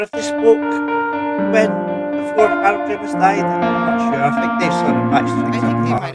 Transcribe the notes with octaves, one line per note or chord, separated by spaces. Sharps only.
D4
D4
A#4
A#4
D4
G3
F3
D4
D4
F4
D4
D4
F3
F3
A#3
A#3
A#3
A#3
F3
A#2
A#2
A#2
A#2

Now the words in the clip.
if they spoke when before Harold Ramis died. I- I'm not sure. I think they sort of patched things i up. think I'm they might